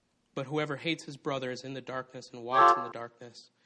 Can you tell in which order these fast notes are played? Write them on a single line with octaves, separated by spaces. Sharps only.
G4 C#5 A4 F4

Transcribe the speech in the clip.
but whoever hates his brother is in the darkness and walks in the darkness